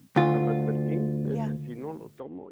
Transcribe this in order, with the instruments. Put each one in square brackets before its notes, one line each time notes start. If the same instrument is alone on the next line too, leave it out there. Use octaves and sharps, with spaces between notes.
[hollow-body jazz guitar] D2 F4